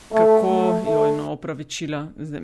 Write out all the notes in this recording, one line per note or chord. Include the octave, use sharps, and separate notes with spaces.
A3
A3
A3